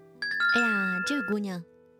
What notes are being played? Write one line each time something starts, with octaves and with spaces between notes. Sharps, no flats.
G#6
A6
F6
A6
E7